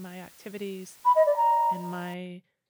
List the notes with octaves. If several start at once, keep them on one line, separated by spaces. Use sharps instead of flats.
B5
D#5
D5
A#5